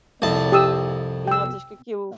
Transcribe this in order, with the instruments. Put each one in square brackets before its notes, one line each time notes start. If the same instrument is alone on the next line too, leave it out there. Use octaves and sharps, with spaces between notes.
[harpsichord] C2 F2 A5
[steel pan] G4 D#6 E6
G5 E6